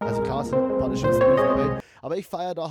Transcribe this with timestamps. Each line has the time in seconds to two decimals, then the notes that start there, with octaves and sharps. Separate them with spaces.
0.01 G#3 A#4
0.18 C2
0.36 A#2
0.53 C4
0.70 G#3
0.87 C2
1.03 A#2 C5
1.21 C4 C#5
1.37 G#3 D#5
1.55 C2